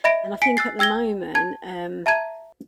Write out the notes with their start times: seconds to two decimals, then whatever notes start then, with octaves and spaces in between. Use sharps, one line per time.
0.04 D#5 E5 B5 A#6 D7
0.42 G#5 B6 C#7 D7
0.57 E6 F#6 A6 C7
0.79 G5 E6 G#6 A#6 G7
1.35 A5 G#6
2.06 E5 A5 A#5 G#6 D#7